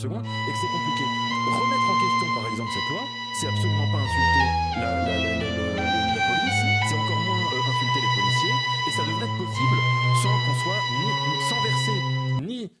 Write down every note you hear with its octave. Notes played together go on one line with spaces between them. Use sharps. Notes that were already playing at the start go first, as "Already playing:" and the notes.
Already playing: A2
B5
A#2
C6
B5
B5
G#2
E2 A#5
G#5
F2 F5
E5
F2 D5
G5
F#2 G5
G#2 F#5
A2 B5
B2
A2
B2 C6
B5
B5
C#3
C3